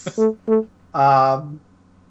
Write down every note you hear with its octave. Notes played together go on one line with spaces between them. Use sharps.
A3
A3